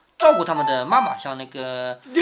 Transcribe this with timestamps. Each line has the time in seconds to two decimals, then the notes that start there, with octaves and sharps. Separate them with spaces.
0.21 E5
0.56 A5
0.91 G5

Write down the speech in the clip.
照顾他们的妈妈，像那个